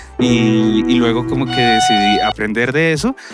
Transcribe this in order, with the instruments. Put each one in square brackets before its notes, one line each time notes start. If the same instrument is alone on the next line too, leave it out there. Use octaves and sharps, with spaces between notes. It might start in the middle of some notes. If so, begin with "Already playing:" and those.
[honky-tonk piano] B2 [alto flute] E4
[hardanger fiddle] F#5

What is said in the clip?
y, y luego como que decidí aprender de eso